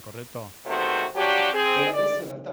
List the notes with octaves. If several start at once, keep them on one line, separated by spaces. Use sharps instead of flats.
E2 C3 D#3 A3 F#4 C5
F3 F#3 D4 F#4 G4
C4 G#4
D5